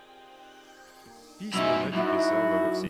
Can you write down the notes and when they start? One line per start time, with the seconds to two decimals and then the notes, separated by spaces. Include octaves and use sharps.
1.53 F#2 B2 C#4 D#4 E4
1.93 F#2 D#4 E4 F#4